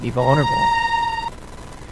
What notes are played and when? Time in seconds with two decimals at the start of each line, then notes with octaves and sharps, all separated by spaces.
0.21 A#5